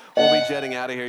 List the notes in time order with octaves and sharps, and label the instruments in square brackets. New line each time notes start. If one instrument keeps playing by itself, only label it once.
[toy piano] D#5 [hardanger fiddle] F#5